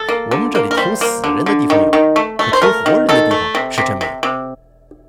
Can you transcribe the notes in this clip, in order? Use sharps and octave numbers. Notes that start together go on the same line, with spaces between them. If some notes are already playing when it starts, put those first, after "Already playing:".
Already playing: A4
A#3
D3
A#3
A#4
G3 C5
A#3
D3
D3
D#3
D#3
A3
A3
C5
A3 A#4
D#3
D#3 A4
A3
C3
C3
C3
C3